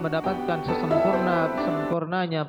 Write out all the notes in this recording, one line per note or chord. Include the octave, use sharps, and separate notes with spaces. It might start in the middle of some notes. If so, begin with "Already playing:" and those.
Already playing: D4 F#4 F#5
B3 G4 G5
B3 A4 A5
E4 E5
B3 C4 C5
B4
G3 D4 D5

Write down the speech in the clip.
mendapatkan sesempurna sempurnanya